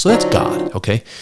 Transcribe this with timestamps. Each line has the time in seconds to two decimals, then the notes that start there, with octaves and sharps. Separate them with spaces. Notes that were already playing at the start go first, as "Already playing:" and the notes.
0.09 D3 F#3 C4 D#4 F4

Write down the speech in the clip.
So that's God. Okay,